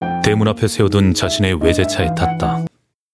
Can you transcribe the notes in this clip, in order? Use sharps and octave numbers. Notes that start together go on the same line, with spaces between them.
F2 G5
A#3
G#2
G3 E5
G2 D#5
E5
E3 F5
F#5
E3 F#5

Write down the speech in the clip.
대문 앞에 세워둔 자신의 외제차에 탔다.